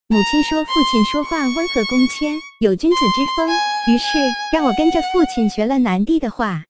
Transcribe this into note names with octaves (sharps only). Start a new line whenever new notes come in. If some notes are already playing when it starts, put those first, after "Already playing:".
A#5
C6
C#6
C6
G#5
G#5
F#5